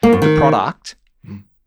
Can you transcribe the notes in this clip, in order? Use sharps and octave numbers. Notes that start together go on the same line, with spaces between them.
A#3
F#2
D#3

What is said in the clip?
the product, Mm.